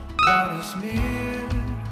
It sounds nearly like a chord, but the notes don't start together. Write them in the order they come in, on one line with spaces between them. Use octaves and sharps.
D#6 E6 F#5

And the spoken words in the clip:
Daar is meer